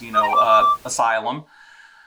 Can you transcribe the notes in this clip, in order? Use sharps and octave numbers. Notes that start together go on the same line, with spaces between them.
D#6
A#5
G5
D6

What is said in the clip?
you know, uh, asylum.